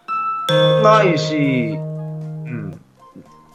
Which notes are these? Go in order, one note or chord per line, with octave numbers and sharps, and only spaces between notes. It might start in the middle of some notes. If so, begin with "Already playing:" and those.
E6
D#3 C5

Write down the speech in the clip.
ことないし、うん。